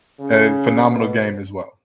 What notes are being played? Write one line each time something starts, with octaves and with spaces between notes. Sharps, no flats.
C#3
B2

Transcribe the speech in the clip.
A phenomenal game as well.